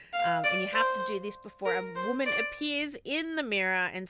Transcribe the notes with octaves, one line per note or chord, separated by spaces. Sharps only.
F5
D5
C5
A#4
C5
D5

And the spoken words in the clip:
Um, and you have to do this before a woman appears in the mirror and